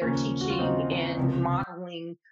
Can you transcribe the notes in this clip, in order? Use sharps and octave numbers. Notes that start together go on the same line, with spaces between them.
D#2 C#3 F3 A#3 C#4
F#4
F4
D#2 C#3 F3 C4 D#4
C#2 C3 F3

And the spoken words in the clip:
are teaching and modeling